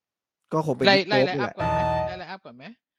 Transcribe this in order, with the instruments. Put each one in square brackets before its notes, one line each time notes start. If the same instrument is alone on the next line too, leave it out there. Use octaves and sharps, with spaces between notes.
[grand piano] B1 E2 [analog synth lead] D#5 [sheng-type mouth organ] A5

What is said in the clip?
ก็คงเป็นนิกไล่โป๊ปไลน์นี่อัแหพละไล่ไล่ line up ก่อนไหมไล่ line up ก่อนไหม